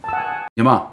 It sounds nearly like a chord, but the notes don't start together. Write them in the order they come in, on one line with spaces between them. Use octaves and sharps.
A5 E6 F#5 G#5